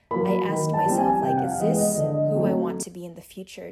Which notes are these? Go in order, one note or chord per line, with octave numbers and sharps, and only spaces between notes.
F#3 A#3 B5
D#3
A5
G3 C4
G#5
C3 G5
F#5
F5
E3 G#3 B3 D#5
D#5
D3 D#5
F#3 A3 C4